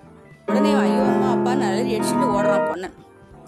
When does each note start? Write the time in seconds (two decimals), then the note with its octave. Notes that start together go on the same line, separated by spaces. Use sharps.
0.48 G#3 D#4 G4 G#4 C#5
0.84 F2
1.02 C3 F4
1.99 E2 D#4
2.18 B5
2.39 A#4 D#5